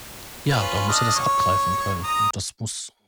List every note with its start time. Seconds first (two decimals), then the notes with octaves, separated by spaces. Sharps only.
0.48 C#4 F4 B4
0.89 D4 D#5 F6
1.16 C#5
2.04 A#5 D#6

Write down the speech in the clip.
Ja, da musst du das abgreifen können. Das muss